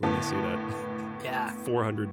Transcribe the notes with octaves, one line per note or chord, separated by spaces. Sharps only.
F#1 A2 D3 B3 A5